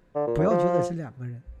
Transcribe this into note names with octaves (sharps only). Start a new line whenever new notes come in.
D3
A#2
F#2
F3